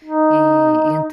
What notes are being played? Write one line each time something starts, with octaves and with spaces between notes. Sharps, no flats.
D#4